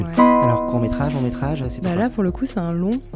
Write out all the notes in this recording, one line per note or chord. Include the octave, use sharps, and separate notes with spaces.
B3 E4 D#5 B5 C6